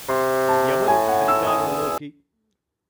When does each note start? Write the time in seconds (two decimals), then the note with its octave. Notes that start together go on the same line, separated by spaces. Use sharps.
0.09 C3 C6
0.48 A5
0.87 A2 G#5
1.08 F#5
1.28 E6
1.47 D#6
1.67 E2